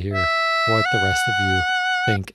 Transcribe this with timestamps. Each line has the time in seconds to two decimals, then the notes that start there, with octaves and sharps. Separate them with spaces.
0.14 E5
0.85 F#5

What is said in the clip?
hear what the rest of you think